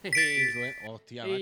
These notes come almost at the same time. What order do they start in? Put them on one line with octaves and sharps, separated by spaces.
B6 D7 A6